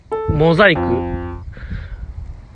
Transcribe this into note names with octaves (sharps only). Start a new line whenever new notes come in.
A4
F2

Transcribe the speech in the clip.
モザイク。